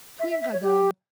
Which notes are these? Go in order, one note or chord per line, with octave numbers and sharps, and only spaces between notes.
E5
E5
E5
C#5
G4